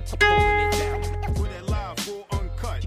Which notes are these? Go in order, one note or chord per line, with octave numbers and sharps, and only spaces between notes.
G#4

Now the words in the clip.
holding it down. Put that live, raw, uncut.